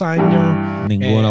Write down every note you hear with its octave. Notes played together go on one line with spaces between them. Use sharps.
G2 E3 G3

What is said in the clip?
años. ninguno